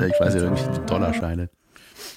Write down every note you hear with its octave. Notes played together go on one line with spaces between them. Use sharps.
D5
C3 D#3
A3 A#3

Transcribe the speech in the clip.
ich weiß ja, irgendwie die Dollarscheine.